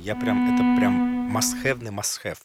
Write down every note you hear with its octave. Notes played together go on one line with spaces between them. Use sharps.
B3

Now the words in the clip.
я прям, это прям must-have must-have,